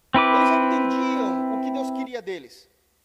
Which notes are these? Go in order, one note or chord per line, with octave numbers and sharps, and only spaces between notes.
C4 E4 B4 D6